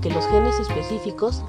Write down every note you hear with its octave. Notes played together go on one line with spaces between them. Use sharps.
G#4